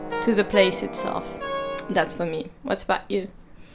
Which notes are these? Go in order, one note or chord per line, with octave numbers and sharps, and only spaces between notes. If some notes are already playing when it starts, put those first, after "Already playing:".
Already playing: G#2 D#3 F#3
A#4
G2 E3 G3 A#3 B4
C5
F#2 D#3 G#3 C#5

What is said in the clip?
to the place itself that's for me what's about you